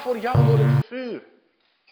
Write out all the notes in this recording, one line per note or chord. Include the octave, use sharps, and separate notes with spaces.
A#2 C#3